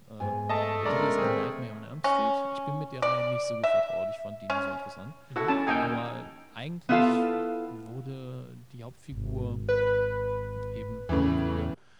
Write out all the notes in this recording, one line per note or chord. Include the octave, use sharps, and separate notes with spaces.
G#2 B3 G#5
A3 D#5 A5
D3 G#3 B3 C#4 A#4 D5 A#5
D#3 C4 G#4
C#4
D5
E5
C#4
E4 F#4 A4
C#4 A5
D#2 D#4 A#4 G5 G#5
B3 E4 F4 A4 F5 A5
G#1
B4
E2 A2 C#3 E3